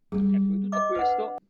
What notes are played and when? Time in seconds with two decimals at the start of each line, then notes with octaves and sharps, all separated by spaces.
0.12 F#3 G3 G#4
0.72 D#5 D6
0.96 D4 B4 C5 F#5